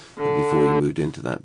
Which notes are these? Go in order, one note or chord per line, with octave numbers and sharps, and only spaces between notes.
D3